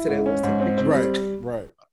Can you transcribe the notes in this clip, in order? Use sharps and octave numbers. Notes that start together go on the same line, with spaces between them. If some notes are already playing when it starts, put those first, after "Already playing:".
Already playing: E4
G#2
C#4
G#2
C4
C4
G3